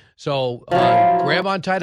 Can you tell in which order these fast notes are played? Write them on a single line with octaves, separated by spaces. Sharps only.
F3 F#3 E4 F4